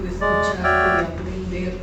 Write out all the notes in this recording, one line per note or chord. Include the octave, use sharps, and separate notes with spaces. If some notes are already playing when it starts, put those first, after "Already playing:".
G#3 D5
F#4 C#5 D5 E5 G5 F6